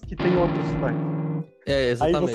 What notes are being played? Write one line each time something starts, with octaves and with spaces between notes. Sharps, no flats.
D#3 F3 C#4 D4 E4 F4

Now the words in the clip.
que têm outro sotaque. É, Aí exatamente.